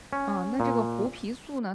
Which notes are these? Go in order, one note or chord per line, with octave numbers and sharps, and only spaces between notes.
C#4
A#2